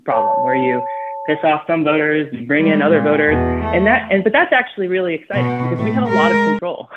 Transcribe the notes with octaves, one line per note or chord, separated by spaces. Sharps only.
C#5 A5
G3 G#3
A#2
E2 B2
A3
B2
A2 A3
G#3 A#4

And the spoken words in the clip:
problem where you piss off some voters, bring in other voters, and that and but that's actually really exciting because we have a lot of control